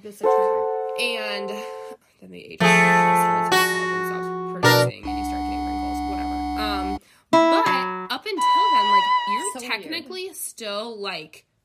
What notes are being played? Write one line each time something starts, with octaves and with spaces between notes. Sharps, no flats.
A4 C5 F#5
F3 A3 G#4
F#4
B2 D4 A#4
C2 D4 F#5
E4
F#3
B5